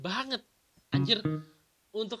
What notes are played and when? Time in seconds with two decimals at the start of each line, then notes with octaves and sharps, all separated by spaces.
0.94 C#3
1.25 D#3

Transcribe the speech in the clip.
banget. Anjir untuk